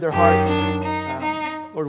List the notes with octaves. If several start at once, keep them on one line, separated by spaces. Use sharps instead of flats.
F#2 D#3 G4
D4
D#4
D#4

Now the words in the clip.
their hearts, um, Lord,